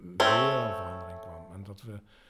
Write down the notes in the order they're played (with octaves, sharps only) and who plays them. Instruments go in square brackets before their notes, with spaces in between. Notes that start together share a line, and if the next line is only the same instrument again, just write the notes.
[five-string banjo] A3 C4 C#4